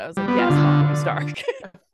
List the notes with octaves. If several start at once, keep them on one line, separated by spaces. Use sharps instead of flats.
G3
B3
F4
D3